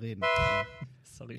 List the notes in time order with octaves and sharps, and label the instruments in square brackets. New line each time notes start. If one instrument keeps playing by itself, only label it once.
[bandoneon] B4 E5 C6